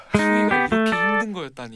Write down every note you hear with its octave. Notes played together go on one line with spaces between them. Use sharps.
G#3 D#4
B3 G4
A3
A4 D5